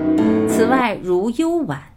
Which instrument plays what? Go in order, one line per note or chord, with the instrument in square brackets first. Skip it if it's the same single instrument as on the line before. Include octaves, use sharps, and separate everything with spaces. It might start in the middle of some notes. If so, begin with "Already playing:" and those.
Already playing: [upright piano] F#2 D#3 F#3 B3 D#4
[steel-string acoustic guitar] A2
[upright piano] F#2 D#3 F#3 B3 D#4